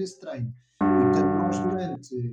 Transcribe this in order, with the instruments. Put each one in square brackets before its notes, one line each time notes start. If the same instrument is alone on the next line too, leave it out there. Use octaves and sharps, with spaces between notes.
[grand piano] G2 [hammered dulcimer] F#4